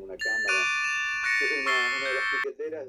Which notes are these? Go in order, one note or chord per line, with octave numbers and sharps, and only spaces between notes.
A6 F7
C#6 D6 F#6 D7 D#7
E7
C#6 F#6 A6 A#6 C#7
C#6 E6 F6 A6 C7 G7
G6